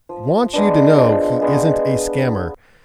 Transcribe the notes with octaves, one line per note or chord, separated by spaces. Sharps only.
F3
G#3 B3 D4
F3
G#3 B3 D4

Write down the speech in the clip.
wants you to know he isn't a scammer.